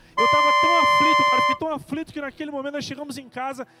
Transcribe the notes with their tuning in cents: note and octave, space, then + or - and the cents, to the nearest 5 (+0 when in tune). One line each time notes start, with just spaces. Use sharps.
D5 +0 C6 -10